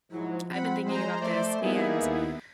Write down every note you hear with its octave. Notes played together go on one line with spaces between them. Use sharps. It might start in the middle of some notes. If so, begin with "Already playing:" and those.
G#2 F3 F#3 E4
C4 F#5 B5
G#3 C5 A#5
A3 C5 D5 E5
G3 A#3 B3 D#4 E4 G#4
D#2